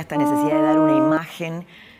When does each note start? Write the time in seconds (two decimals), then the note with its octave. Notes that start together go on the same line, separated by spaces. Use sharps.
0.14 D4
0.52 D#4